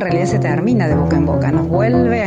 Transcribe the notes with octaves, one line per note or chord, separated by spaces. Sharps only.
C#3 F4
C3
F3
C3
E2
E2 E4
C3 C#4
E2 E4
C3 F4
F2 F4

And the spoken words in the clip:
realidad se termina de boca en boca, nos vuelve a